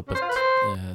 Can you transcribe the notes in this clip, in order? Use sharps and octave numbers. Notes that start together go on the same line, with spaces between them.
C#4
C5
F4
B4
C5